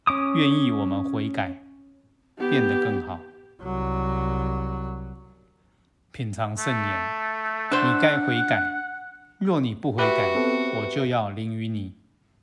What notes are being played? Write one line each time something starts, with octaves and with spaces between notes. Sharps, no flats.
C#4 D6 D#6
B3 G4
C2 F#3
A3
D4 C5 F#5
F#4 G4 B4 E5
B3 C4 A4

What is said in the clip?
愿意我们悔改，变得更好。品尝圣言，你该悔改。若你不悔改，我就要临于你，